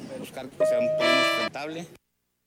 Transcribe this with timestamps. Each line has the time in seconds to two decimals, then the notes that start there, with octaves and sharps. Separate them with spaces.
0.60 D#5
1.00 E4 D5